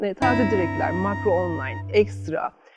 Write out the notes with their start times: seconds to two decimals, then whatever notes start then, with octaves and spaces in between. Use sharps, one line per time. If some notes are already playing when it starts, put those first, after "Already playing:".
0.22 D2 G2 C4 D4 E4 A#5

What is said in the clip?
taze direktler, makro online, ekstra,